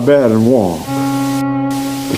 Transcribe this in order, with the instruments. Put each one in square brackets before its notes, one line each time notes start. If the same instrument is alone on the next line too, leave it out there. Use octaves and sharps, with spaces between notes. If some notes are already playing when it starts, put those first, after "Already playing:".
[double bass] C3 C#4